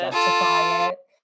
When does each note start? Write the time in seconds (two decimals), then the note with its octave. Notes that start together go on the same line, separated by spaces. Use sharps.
0.12 F4 A4